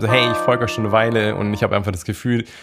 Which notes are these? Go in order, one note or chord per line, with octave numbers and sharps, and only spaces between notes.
F3 D#4 D5 D6